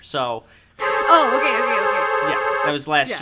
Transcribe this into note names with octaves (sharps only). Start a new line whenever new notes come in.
G#4 A4 C5 C#5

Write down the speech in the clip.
So, oh, okay, okay, okay. yeah, that was last Yeah.